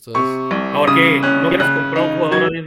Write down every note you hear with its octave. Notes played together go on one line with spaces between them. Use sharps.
C3 C#6
C2
C#3 D#6
C#4 F#6
C#3 F#6
D#4
F#3 G#6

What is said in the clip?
entonces. Ahora, que no quieras comprar un jugador a 10